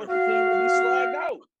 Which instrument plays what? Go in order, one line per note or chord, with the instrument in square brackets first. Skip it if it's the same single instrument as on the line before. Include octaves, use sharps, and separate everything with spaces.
[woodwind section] F#4 F5